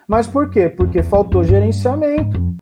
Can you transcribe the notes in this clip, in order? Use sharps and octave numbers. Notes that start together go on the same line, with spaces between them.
F#2
F2
E2
F2
F#2
G2
G#2
F2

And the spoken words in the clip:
Mas por quê? Porque faltou gerenciamento